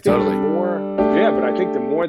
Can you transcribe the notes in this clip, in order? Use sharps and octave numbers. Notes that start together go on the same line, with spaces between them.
G3 D4 A4
A3 D4 G4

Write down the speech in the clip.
think totally. the more, yeah, but I think the more